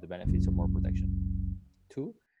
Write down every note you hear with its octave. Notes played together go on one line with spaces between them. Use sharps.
F#1 C#2 F#2